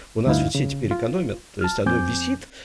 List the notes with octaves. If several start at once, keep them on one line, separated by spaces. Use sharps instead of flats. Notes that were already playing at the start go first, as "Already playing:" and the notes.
D2 G2 D#4 E4 F5
C#3
F4
A5 F6
F2 C4 G#5 D6 G6